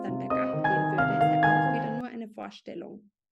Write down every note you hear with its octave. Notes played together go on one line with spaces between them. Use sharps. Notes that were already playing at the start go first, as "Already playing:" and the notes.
Already playing: G#3 C4 F4
C3
C4 D#5 D#6
D#3
G#5 G#6
D#3
C3 F5 F6
D#3 F5 F6
D#3 G#5 G#6
C4